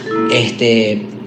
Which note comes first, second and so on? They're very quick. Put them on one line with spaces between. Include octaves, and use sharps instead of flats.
A4 E4 A#3